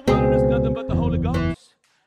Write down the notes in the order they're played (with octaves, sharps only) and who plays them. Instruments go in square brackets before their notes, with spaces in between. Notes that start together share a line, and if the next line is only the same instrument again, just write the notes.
[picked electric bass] C#2 B2 [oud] C4 G#4
[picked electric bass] F#1 E2
[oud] E3